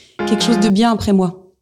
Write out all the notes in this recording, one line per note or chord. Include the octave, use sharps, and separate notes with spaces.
G#3 F4
F3
F4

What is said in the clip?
quelque chose de bien après moi.